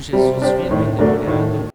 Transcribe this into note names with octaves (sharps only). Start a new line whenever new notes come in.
C3 G3
D4 G4 C5
A2 D#3
D3 A3 D4 F#4 A#4
A2 D#3